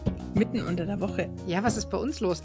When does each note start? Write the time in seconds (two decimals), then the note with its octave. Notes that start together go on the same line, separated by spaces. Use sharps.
0.06 F1 F2 F#3
0.19 B1
0.36 B1 B2 F3 A3
0.56 E1 B2 D3
1.08 F2
1.67 C#2 G#2 C3 C4